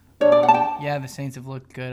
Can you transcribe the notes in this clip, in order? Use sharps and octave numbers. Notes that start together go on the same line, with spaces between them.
D4 C#5
D5
F#5
A5
G5